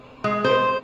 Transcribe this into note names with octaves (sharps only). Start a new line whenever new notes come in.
G#3
C5